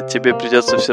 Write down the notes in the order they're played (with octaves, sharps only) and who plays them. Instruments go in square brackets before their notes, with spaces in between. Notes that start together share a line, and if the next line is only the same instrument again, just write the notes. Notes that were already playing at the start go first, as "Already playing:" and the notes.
Already playing: [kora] C3
A#3
[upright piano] C5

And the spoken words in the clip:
тебе придется все